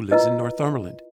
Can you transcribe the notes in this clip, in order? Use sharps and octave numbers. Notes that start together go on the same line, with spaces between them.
E4 F4 A#4 B4 D#5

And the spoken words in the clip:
lives in Northumberland.